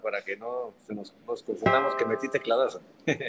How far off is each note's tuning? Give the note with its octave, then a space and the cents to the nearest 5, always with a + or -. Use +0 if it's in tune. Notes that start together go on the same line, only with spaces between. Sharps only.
G4 +40 C5 +0 E5 -20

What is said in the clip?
para que no se nos, nos confundamos que metí tecladazo.